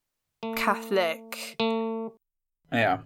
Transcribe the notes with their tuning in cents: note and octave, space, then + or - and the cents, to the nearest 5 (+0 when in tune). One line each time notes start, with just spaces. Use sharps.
A3 +40
A3 +40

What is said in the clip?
Catholic Yeah.